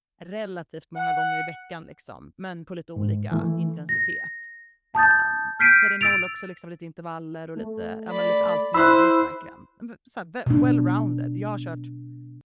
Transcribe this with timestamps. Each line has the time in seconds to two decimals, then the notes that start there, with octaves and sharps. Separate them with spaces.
0.96 F#5
2.96 G#2
3.32 E3 A3
3.89 A#6
4.95 A5 D#6 G6 A6
5.59 F6 G6 B6 C7 D7 D#7
6.01 E6 A6 D7 F7
7.56 A3
8.09 D5 B5
8.74 E4 C5 B5 E6 F#6
10.46 B2 D4